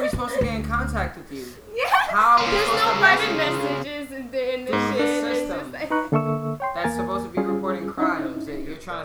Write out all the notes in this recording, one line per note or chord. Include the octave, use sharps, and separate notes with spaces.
C#4
D2
C#3 F4
G#2
D4
D#4 B4 A#5 C#6 F#6
D3 A#3 A4 E5 C#6 E6
C#5 G5 C6
E2 A#3 A#4 G#5 A6
G3 C#4 F4 G#4
C#4 D#4 E4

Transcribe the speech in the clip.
we supposed to get in contact with you? yeah. How are we There's supposed no to private message you? messages in, the, in this Through shit. this It's just system. like, That's supposed to be reporting crimes. that you're trying